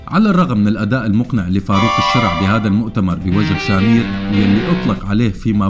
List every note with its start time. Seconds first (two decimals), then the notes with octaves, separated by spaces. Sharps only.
1.73 D5 F5 G5 B5 C#6 D6
3.31 D#3
3.54 G4
3.78 A#3
3.97 G2
4.32 A#3 C4
4.54 B2 F#3